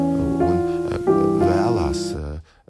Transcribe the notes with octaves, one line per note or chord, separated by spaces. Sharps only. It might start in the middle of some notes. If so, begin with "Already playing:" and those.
Already playing: E2 E3 C#4
F4
G2 E3 G4
F4